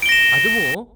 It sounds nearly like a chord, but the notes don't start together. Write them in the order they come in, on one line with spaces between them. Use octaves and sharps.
D7 G7 A#6 E7